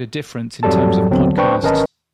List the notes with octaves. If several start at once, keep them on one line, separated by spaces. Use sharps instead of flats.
F2 G#2 F#3 G3 A4 A5
D#2 D3 F#3 B3 C4
D4 B4 C5 G5 C#6
G#1 C#4 A#4 B4 D#5 A5